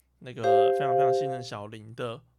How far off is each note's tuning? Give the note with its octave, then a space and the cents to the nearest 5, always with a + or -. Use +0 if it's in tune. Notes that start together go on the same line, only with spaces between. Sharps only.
G4 +5 C5 +0 F5 +0